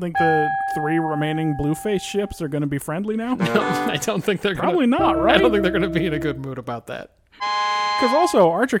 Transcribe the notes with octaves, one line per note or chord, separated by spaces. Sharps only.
G5 G#6
A#2
D3 G3 B3 D4
C2 E4 D#5 E6
G#5 C6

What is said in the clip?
think the three remaining Blueface ships are going to be friendly now? No, I don't think they're gonna, Probably not, right? I don't think they're going to be in a good mood about that. Because also, Archer